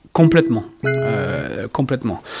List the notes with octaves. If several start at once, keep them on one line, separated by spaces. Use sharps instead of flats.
E4
C3 G#4 E5 F#6 C7